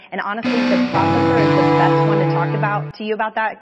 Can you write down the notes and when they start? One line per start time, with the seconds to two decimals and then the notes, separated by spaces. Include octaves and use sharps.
0.44 B3 C5 D5
0.94 G2 C#3 E3
1.37 D3